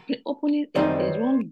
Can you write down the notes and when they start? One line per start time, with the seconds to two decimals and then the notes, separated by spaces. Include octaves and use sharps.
0.75 F#2 D#3 G3 C4 D#4 C5 D5
0.97 B4 C#5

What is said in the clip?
opening a, a wrong